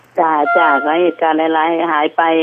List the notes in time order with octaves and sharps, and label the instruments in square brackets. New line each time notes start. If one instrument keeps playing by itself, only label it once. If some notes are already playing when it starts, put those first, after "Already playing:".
[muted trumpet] F5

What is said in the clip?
จ้าจ้าขอเหตุการณ์ร้ายๆหายไป